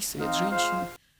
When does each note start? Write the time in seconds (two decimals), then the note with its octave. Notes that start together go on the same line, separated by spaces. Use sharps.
0.17 C4 D#4 C5 F5
0.48 G#3 F4 C5 F5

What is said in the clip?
«Свет женщины»